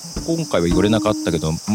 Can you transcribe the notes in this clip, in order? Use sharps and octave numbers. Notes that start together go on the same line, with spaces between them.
D4
D#4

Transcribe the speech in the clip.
今回は言われなかったけどん